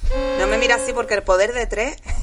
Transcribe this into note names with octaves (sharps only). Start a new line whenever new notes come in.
C#4 C5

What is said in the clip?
No me mira así porque el poder de tres